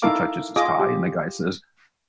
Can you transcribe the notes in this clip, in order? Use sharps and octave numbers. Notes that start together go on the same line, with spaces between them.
D#4 E4 A4 A#4 F5 D6
F4 G#4 D#5 D6
G4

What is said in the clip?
He touches his tie, and the guy says,